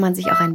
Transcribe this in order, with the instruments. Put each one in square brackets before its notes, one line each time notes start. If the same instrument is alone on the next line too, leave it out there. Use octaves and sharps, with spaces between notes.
[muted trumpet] E5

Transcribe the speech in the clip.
man sich auch ein